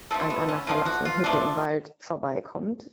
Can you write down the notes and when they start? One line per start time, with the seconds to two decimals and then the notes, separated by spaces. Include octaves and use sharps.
0.11 D3 F3 A3 A4
0.30 B3
0.49 C#4
0.67 D3 F3 A3 F4
0.86 F#4
1.05 F4
1.24 D3 F3 A3 D4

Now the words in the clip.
an einer verlassenen Hütte im Wald vorbeikommt.